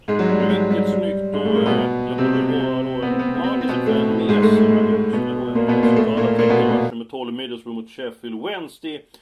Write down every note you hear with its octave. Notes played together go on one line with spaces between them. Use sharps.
G#2 G#3
F#3
G3
G#2 G#3
G3
G3
G3
G#2 G#3
A2 A3
A#2 A#3
B2 B3
C3 C4
B3
C4
B3
C4
B3
C4
B3
C4
B2 B3
A2 A3
G#2 G#3
A2 A3
A2 A3
G#2 G#3
A2 A3
B2 B3
A#2 A#3
B2 B3
A#2 A#3
A2 A3
A#2 A#3
A#2 A#3
B2 B3
A#2 A#3
A#2 A#3